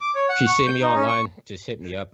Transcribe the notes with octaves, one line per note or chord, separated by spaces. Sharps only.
D6
C#5
F#5
C#6
G6
D#4
C#4
C#6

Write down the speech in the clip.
if you see me online, just hit me up.